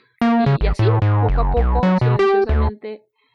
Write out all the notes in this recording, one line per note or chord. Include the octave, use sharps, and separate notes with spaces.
A#3
C#3
G#1
A2
G#2
F#1
B1
F#3
B2
G4
D2